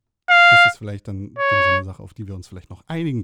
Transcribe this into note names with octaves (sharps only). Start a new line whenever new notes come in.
F5
C#5